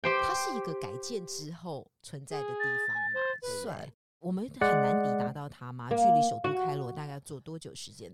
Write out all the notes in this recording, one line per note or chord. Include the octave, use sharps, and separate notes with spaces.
G4 C5 G5
G#4
A6
G#5
C5
B4
G#3 D5 F#5
A#3
F#4